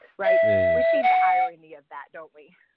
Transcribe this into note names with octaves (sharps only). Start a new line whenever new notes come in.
E5
F#5